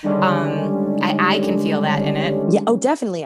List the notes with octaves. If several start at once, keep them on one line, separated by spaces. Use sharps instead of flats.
D3 D#3 G3 G#3 C#4 D4